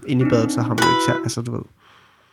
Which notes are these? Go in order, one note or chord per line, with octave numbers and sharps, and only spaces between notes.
C4 D4 D#4
E4 F#4 B4 B5 E6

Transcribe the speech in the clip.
Inde i badet, så har man jo ikke sær, altså du ved.